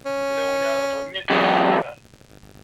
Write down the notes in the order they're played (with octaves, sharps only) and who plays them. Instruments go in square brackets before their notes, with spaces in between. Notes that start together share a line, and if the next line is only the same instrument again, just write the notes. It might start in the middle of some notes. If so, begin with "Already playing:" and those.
[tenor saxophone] C#4
[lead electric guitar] E2 F#3 [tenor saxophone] G#4